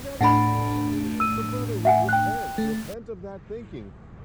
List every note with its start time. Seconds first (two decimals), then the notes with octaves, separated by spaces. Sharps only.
0.21 A2 A3 D4 F#5 B5
1.20 E6 D#7
1.85 E5 F#5 G#5
2.09 G5 F#6
2.58 A3